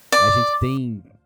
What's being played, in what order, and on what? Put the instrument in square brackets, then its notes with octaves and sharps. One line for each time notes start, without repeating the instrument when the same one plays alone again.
[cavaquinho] D5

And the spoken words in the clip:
A gente tem,